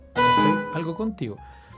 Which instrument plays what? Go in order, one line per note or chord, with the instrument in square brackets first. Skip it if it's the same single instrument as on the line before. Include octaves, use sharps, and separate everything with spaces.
[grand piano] E1 [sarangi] B4
[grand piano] D#3 G#3